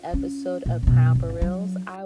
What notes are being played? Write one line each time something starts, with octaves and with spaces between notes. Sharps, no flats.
C#4
A#2
F#2 B2
G#1
F#3